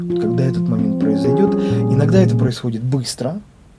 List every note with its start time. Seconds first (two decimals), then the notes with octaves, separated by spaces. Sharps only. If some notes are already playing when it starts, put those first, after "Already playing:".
Already playing: F3
0.10 F4
0.34 F3
0.56 F3
0.79 C4
1.02 C#4
1.24 G#4
1.47 G3
1.70 A#2
1.93 A#2
2.16 A#2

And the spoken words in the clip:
Вот когда этот момент произойдет, иногда это происходит быстро,